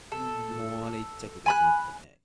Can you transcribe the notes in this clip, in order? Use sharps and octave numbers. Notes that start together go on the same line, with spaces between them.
A4
G#5 B5 F#6